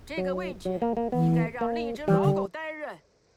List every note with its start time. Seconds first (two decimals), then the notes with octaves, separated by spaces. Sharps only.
0.17 F#3
0.65 F#3
0.82 A#3
0.97 A#3
1.12 E3 B3
1.61 A#3
2.08 E3 G3
2.23 D3